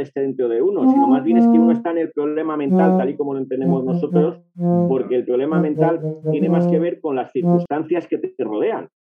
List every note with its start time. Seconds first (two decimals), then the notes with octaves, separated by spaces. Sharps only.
0.80 C4
0.93 C#4
1.06 C4
1.27 A#3
2.68 F#3
3.63 F3
3.87 F3
4.10 F3
4.57 F3
5.51 F3
5.75 D#3
5.99 D#3
6.23 D#3
6.39 F#3
6.46 F3
7.40 F3